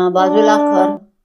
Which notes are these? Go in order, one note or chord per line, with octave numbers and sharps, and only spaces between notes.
D4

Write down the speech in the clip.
बाजूला कर.